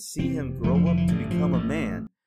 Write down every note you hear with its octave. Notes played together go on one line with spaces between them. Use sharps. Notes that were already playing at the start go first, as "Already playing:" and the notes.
F1 E2 C3 C4
F1 F2 D3 A3
F3
E3
E3
A1 G2 D3 E3
F3
A1 A2